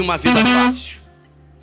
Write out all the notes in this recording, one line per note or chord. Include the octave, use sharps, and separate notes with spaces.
B3
A3
B3